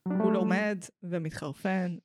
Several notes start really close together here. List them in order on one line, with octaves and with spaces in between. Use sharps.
F#3 D4 G3 A3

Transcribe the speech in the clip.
הוא לומד ומתחרפן.